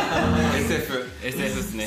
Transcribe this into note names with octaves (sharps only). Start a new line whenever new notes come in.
C2 F2 A2 F3 A#3